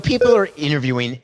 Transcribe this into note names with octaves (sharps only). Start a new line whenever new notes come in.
B4